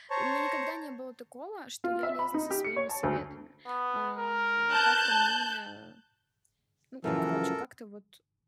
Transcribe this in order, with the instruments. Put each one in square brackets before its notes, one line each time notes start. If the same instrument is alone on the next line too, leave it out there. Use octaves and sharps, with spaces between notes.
[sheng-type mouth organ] C5 C#5 A5 A#5 C#6
[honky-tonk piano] F4
E5
B5
D#4
G4
C#7
C#5
A5
D2
[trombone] B3
A#4
[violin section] A5 F#6 G6
[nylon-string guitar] F#2 C#3 F3 [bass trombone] E3 [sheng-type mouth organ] A4 A#4